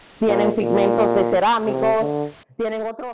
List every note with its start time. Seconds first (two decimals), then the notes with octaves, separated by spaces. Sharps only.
0.27 A#2
0.61 A#2
1.65 C3
2.00 D3